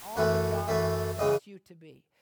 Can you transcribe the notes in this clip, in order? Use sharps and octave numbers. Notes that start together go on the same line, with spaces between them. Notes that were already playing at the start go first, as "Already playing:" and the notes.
F#2 E3 A3 F#5
F#2 E3 A3 E5
C#3 E3 D#5